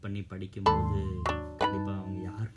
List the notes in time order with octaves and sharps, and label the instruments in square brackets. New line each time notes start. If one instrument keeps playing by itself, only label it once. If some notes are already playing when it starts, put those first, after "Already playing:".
[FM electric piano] D#2 G#2 C6 [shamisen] D3 A4 B5
[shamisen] F#3 D4
[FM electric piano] G2 D#4 A5 [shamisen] B4 F#5 B5